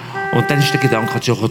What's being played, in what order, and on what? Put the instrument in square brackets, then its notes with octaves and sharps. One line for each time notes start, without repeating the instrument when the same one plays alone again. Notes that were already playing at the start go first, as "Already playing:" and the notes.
[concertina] G4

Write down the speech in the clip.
Und dann ist der Gedanke schon